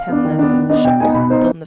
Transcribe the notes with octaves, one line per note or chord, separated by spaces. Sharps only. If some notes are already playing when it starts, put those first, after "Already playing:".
Already playing: F5
B3 D4
D#3
B3 D4
D#3
B3 D4 D#5
B2 G5
B3 D#4 G#5
B2 B5
B3 D#4 C5